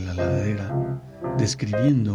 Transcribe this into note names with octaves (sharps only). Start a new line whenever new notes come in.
C#2 C3 F3 C5 D#5
C#2 C3 F3
C#2 C3 F3
C5 D#5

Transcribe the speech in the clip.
la ladera, describiendo